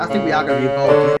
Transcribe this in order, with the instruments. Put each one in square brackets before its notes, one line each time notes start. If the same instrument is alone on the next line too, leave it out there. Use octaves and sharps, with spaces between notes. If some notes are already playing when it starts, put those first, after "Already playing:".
Already playing: [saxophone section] A2
C#3
C#3
[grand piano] D5
[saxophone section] D3 [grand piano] A4 C#5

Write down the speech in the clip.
I think we are going to be involved in it